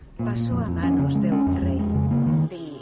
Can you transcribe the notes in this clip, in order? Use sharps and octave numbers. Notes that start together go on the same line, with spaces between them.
A#2
A#2
F2
F2
C#4
C#3
G#3
C#4
F2
F2
G#3
C#3
A#3
D#3